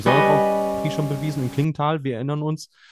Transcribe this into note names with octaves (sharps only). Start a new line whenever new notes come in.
G3 C#4 B4 D#5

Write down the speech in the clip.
Sommer Grand Prix schon bewiesen in Klingenthal, wir erinnern uns